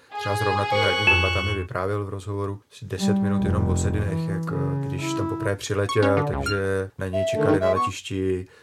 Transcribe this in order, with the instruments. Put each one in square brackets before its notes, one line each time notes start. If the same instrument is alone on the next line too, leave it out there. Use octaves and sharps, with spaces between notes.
[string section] G#4
[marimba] A#4 C5 [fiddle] C#6 F#6
[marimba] F2 [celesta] E7
[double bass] G3
F1
E3
C#3
E4
[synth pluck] C#6
C#4
D3
C#2
F6
[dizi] E5
[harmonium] D3 D#3 A3
[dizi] D#4
[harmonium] G#3 [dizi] E5
[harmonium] B3 [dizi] C#6